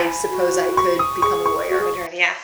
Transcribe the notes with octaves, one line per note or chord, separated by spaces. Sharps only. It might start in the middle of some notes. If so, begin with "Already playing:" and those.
Already playing: G#5 B5
F#4
C#6
D#6
G#4 C#6
C#6
F#4
G#4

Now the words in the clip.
I suppose I could become a lawyer. Yeah.